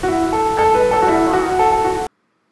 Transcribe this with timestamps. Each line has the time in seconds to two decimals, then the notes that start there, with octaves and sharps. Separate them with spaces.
0.03 F#4
0.08 E4
0.33 A4
0.59 A4
0.74 B4
0.91 A4
1.02 F#4
1.08 E4
1.33 F#4
1.59 A4
1.72 A4
1.85 F#4